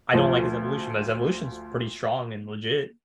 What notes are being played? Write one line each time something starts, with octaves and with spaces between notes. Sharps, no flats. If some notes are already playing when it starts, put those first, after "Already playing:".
D2 F3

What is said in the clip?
I don't like his evolution, but his evolution's pretty strong and legit.